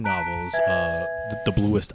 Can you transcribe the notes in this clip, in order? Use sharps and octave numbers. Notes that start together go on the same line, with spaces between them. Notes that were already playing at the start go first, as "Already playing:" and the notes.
A5 A#5 F#6 B6 D7
B4 E5 G#5 G#6